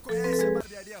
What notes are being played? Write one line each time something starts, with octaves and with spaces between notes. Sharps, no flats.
F3 A4
C4 B4
A4
G#3 G#4 B4